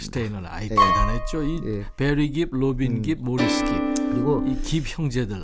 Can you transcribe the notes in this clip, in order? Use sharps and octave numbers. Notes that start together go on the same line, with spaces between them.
D#5 C6 C#6
B3 C4 D4 E4 G#4 A4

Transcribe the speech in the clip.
스테이는 아이 예. 대단했죠. 이 예. 베리 깁, 로빈 깁, 모리스 깁. 그리고 이 깁 형제들.